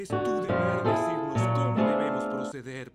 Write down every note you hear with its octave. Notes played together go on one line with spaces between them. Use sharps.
D3 F#4
F#2 A#2 F3 G3 F4
E4 F4 G#4 A4 C5
A#2 F#3
A3 B3 C4 D4 F4 G#4